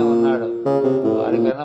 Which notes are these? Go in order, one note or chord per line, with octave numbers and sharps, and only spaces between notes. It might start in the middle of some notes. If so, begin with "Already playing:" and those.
Already playing: A#2
C#3
C3
A2
A#2